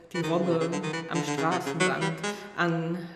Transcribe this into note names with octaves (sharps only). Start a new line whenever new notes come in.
E3
D#3
D3
C#3
C3
C#3
D3
D#3
E3
D3
D3
C#3
C3
C#3
F#3
G3
G#3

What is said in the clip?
die Robbe am Straßenrand an